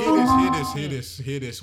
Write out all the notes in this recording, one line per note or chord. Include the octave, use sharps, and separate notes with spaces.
D#4
B3
C4